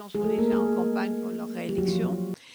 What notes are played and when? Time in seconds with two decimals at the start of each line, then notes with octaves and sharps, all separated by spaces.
0.15 G#3 G#4
0.24 A3 A4
0.38 A#3 A#4
0.53 G#3 G#4
1.69 G3 G4
1.78 F#3 F#4
1.88 F3 F4